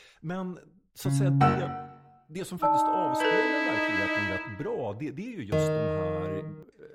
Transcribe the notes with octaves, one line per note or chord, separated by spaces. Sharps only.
C#3
F#1 F#5 E6
D#4 D5 A5 E6
E4 A4 B4
D#3